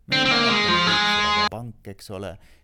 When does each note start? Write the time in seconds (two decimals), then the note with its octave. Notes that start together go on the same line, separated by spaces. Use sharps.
0.12 C4
0.25 C4
0.31 A#3
0.49 G#3
0.68 F3
0.87 G#3